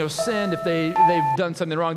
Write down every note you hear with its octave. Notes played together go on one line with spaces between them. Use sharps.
E5
A5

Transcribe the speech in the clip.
know, sinned, if they, they've done something wrong.